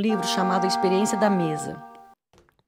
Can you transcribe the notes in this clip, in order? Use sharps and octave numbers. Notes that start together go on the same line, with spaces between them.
A#3 G4